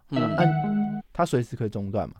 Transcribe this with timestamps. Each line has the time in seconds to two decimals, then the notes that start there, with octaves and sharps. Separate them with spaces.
0.16 D#3 E5
0.40 D#3 F#5
0.64 G#3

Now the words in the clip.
嗯。按它随时可以中断嘛。